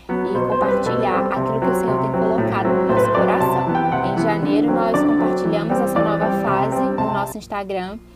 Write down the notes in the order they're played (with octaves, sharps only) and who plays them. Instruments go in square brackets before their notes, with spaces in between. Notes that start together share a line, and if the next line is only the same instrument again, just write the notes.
[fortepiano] F#3 B3
B2 C5
C5
G3 C4
B4
B2 A4
G3 C4
C3
F#3 C4
C3
F#3 C4
A2
F#3 C4
A2 C5
B4
C5
F#3 C4 D5
C3 A5
E3 B3
G5
C3 F#5
E3 B3
D3
F#3 C4
D3 D5
F#3 C4
E3
G3 C4
E3 D5
G3 C4
C3
G3 C4
C3 A5